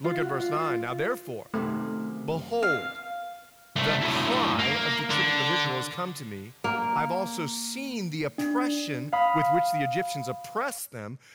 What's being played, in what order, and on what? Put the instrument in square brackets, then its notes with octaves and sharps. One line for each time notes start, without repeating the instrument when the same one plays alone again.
[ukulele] F4
F#4
F4
F4
[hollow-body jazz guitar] F#2 C3 D#3 [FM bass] A3
[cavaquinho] F5
[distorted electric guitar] C2 A3
F#2 A2
A#3
D3
[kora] A#3
[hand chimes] D4
[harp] F5 B5 D#6 F6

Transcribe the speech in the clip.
Look at verse 9. Now, therefore, behold, the cry of the children of Israel has come to me. I've also seen the oppression with which the Egyptians oppress them.